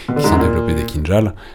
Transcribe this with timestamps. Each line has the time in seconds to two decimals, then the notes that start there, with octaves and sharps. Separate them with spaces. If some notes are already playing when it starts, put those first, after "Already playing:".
0.08 B2
0.16 D3
0.24 G#2
0.32 F#2
0.40 A#2